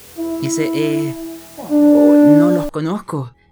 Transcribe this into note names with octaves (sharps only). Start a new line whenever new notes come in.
E4
D4